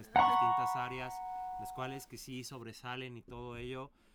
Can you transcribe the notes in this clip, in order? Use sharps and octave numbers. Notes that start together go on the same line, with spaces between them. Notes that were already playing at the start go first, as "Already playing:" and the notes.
F#5 A#5 B5 C#6